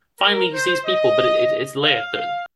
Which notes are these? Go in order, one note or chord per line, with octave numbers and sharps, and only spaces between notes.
A#4
C5
D#5
F5